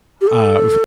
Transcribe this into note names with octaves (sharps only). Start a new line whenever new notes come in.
G4
A4